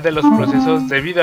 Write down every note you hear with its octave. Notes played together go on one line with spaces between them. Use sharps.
D4
A3
B2
C#4
C4